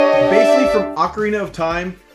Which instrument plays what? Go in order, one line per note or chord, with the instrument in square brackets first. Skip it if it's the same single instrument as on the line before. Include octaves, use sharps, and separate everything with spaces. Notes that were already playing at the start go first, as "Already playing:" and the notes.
Already playing: [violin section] D4 G4 C#5 D#5
D5 E5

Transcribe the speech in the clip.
basically from Ocarina of Time